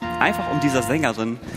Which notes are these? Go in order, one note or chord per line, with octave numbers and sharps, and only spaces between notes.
A#1 E2 A#3 F4 A#5
G1 G#2